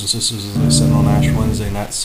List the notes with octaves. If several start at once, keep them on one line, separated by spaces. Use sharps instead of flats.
D1 B1 D3 A#3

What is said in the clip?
and sisters, as I said on Ash Wednesday, and that's